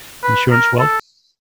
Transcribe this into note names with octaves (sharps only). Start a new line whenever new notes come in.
B4
A#4
A4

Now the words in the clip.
insurance world?